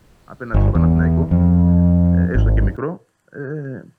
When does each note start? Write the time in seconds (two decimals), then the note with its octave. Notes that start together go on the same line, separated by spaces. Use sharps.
0.54 G1
0.75 E2
1.31 F2
2.35 G#1